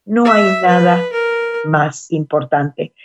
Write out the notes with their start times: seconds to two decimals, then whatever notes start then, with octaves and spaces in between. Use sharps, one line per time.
0.25 E5
0.67 B4
1.13 A#4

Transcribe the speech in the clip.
No hay nada más importante.